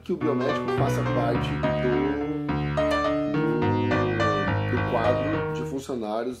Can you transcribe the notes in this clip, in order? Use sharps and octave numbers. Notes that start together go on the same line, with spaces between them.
B2
C5
B2 D5
G4
B1
B4
D3 C5
D2
D2 D#5
D3
D3
D2
D3 D#5
D5
D3 D#5
D#3
G#2
G#1 D5
G#1 D5
G#1
G#1
G#1 D#5
D#3